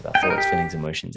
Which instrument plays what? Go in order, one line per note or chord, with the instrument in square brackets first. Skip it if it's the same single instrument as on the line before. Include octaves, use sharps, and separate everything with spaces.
[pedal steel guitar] G5
D#4
A#4
G4